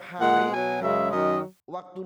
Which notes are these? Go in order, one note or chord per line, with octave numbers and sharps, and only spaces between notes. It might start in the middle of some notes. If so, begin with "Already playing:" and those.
A#2 G#3 F#5
B2 F#3 G#5
F#2 C#3 G#3 E5
F#2 D#3 F#3 D#5